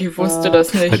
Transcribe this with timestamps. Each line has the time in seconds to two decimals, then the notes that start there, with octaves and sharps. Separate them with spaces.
0.19 E3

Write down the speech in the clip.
die wusste das Weil nicht.